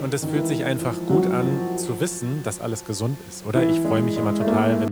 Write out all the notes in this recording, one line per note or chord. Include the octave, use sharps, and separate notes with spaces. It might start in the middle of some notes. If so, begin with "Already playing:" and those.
Already playing: D#3
D#3
E3
F3
F#3
F3
E3
G#3
G#3
A3
A#3
A3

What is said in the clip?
Und es fühlt sich einfach gut an zu wissen, dass alles gesund ist, oder? Ich freue mich immer total, wenn